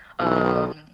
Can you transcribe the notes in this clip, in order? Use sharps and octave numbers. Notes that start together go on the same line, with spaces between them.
B1